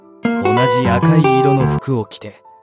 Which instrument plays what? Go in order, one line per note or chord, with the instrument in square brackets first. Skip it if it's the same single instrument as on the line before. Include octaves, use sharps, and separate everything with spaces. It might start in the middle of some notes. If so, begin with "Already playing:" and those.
[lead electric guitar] A#3
F#4
B4
F#2
E3
G4
D2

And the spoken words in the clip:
同じ赤い色の服を着て、